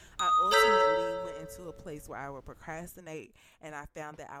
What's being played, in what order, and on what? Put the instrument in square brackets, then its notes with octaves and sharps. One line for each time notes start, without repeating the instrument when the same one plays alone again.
[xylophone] D#6
A4 C#5 A#5 E6 G6 B6